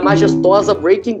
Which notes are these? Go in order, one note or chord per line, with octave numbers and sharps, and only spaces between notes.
D4
D#3
E4
C4